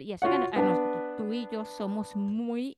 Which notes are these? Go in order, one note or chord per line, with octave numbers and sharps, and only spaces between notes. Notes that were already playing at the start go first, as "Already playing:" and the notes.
F4 F#4 C#5 F#5
B3 D4 B4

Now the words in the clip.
Y eso que a nos- tú y yo somos muy